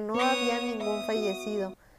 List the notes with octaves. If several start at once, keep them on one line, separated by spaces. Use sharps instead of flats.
B3 B4 C#5 D#6
E5 D#6
F#4